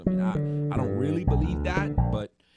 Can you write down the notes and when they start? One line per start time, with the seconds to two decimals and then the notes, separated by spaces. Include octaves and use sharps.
0.06 F#3
0.35 D3
0.76 G2
1.27 B1
1.43 D2
1.77 D3
1.97 A#1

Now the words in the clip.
I mean, I, I don't really believe that, but